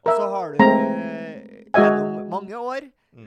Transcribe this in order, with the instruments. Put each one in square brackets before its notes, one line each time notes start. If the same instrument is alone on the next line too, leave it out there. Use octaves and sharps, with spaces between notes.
[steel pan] A#4 E5
G#3 A3 C4 A#5
G#3 F#4 D#5 E5 G#5